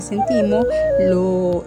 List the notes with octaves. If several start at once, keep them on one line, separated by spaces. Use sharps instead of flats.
G5
E5
D#5
C#5
B4
D#5
C#5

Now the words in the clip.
sentimos, lo,